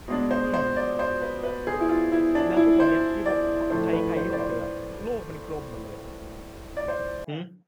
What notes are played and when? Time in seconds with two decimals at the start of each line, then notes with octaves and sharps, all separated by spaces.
0.08 B2 G#3 D4
0.31 C5
0.54 C5
0.77 D5
0.99 C5
1.22 B4
1.43 B4
1.67 G#4
1.81 E4
1.89 F4
2.12 E4
2.35 D4
2.57 E4
2.80 C5
3.26 D5
3.70 A2 F3 A3 D4 C5
3.93 B4
4.17 C5
4.33 D5
4.39 C5
6.77 D5
6.88 C5